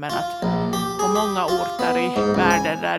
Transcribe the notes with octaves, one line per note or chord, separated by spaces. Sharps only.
F4
A#1
G4
G#4
G4
F4
B3
G#2
C#2
G#5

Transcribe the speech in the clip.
men att på många orter i världen där